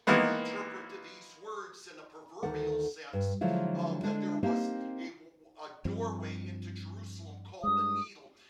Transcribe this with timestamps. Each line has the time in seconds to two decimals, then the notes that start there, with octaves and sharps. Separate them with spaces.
0.07 D#3 E3 G#3 A#3 B3
2.43 D2 D#3 A4 F#5
3.13 G2
3.41 D3 F3 F#3 G#3 E4 F4
4.03 D3 G#3 D4
4.43 A#3 C4 D#4 G4
5.85 G2 F3 C4
7.63 G2 G#3 D#6